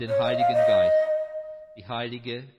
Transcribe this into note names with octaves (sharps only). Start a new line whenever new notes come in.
C#5
D#5
F5
D#5